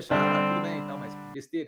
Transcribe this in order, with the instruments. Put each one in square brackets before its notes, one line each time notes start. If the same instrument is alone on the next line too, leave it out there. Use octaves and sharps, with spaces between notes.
[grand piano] D3 G3 D4 [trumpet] C4